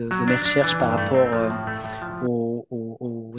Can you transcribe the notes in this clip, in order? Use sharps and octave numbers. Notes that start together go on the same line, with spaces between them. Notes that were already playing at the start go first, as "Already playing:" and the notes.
F#3
D4
D4
E3
G2
A3
C4
F3
A2
A3
A2
F3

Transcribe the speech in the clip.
mes recherches par rapport aux,